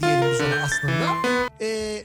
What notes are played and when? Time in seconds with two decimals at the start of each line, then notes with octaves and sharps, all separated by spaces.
0.03 F4
0.22 A#4
0.39 D3
0.52 G6
0.72 A6
0.88 E3
1.07 C6
1.24 B3